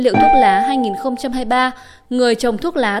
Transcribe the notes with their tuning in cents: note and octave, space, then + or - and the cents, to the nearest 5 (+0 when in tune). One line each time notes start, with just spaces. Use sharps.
A#4 -25 G5 +0